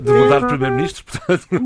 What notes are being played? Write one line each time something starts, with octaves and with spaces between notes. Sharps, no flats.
G#4
B3
G4